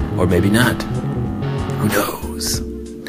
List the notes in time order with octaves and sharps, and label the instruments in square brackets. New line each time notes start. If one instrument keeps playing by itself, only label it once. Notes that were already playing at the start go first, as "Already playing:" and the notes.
Already playing: [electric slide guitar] D#3 A3 D#4 G#4
[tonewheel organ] G#2
[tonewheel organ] A2 [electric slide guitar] G#3 B3 E4
[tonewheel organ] B2
C#3
B2
[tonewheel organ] C#3 [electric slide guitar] F#3 A3 C#4 F#4 C#5
[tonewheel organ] C#3